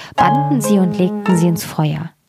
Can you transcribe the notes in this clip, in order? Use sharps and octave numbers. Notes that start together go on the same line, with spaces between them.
D3 C#4 G#5 C6
G#3 C5
A4 A#4